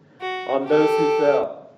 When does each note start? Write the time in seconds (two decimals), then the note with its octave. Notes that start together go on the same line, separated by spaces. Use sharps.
0.21 F#4
0.65 G4 A4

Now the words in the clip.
on those who fell.